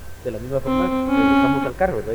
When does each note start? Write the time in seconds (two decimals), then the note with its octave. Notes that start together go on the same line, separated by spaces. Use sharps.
0.66 C4
1.07 C#4